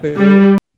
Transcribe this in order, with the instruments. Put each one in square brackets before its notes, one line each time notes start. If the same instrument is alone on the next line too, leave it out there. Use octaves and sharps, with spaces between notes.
[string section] G3